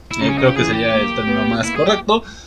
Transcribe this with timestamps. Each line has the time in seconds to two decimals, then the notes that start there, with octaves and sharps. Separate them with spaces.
0.11 E4
0.20 C#3 D#4
0.30 C#4
0.38 D#4
0.47 G4
0.57 E3 G#4
0.73 G4
0.92 A#3
1.27 B3
1.63 A#3 E4
1.76 G#4
1.87 G4